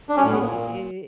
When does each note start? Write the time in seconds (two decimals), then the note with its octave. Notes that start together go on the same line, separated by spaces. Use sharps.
0.09 D4
0.16 C#4
0.24 A2
0.32 B3
0.39 A#2